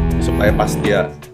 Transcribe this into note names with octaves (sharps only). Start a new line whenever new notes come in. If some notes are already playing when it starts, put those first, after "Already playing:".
Already playing: E2
E3
D2